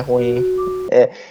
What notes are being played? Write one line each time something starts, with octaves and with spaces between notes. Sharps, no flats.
F#4
F#4
D6